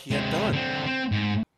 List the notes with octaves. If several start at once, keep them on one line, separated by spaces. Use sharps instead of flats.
C3 G#3
D3 C4
C4
G#2